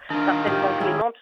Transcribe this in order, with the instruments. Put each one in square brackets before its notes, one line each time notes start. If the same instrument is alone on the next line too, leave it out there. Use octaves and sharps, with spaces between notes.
[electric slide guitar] D#3 F4 [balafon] D4
[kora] A#3 G4 G5
C#4 E4 G#4